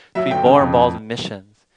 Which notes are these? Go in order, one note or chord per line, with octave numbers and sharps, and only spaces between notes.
F#3 E5
G1 G5
C#3 G5
F2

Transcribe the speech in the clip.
to be more involved in missions.